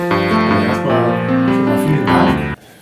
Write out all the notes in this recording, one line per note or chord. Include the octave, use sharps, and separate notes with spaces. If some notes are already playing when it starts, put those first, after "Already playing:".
Already playing: F3
G2
A3
G2
F3
A#2
F3
C4
G3
D4
G3
F2
D2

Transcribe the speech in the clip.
Also erstmal schon mal vielen Dank